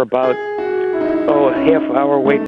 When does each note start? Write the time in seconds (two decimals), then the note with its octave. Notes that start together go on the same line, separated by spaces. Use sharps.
0.23 G#4
0.58 F#4
0.93 E4
1.01 D#4
1.08 E4
1.28 E4
1.55 C#4
1.63 D#4
2.25 A3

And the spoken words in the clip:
about oh a half hour waiting